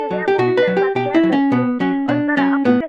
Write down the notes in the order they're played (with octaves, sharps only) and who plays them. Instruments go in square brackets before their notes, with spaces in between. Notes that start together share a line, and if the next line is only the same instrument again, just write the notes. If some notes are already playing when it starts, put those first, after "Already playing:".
Already playing: [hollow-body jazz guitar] A4
F#3
G4
B2 F#4
B4
F#3
G4
B2 G4
E4
F#3
C#4
B2 B3
F#3 C#4
B2 D4
F#3 C#4
A2 B3